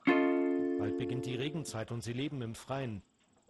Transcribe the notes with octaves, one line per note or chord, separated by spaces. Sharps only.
C#4 F4 A4 D#5